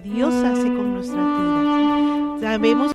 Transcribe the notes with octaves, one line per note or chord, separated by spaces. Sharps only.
B3
D4
D4